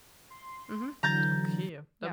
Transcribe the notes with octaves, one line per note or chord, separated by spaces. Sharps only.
C6
D3 E3 F#3 A#5 G6 A6